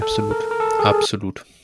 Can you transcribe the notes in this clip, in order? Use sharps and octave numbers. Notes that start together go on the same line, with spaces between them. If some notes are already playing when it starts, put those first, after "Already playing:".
A4
A#4
A#4
A4
G#4